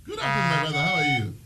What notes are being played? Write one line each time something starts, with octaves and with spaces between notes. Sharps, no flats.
C#3
F#5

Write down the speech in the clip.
Good afternoon, my brother. How are you?